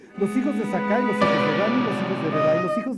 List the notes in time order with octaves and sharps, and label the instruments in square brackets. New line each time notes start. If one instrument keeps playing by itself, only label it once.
[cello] G#3 B3
[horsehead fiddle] B4
[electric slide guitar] C3 F3 C#4 [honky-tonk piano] D5
[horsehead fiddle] D#5